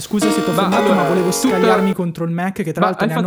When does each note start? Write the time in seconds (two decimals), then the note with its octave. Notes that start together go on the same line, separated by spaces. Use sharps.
0.22 A#3 D#4
0.72 A#3 C#4 G#4 B4
1.47 G#4 A4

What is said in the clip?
Scusa se ti ho fermato, allora, ma volevo tutta... scagliarmi contro il Mac, che tra ma l'altro ne fatto...